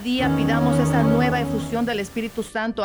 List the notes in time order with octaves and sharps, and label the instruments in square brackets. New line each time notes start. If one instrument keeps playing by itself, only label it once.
[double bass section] E2 D#3 B3 C#4